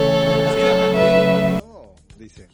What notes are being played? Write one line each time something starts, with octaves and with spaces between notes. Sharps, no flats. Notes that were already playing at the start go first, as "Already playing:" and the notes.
Already playing: C#3 E3 A3 A4 C#5
C#3 F#3 A3 A4 C#5
B4 E5